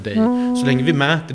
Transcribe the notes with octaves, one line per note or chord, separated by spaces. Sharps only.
A3
B3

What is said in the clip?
dig. Så länge vi mäter